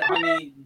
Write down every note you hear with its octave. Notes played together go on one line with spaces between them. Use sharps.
A5
F#4
A#5
E5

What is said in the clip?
hani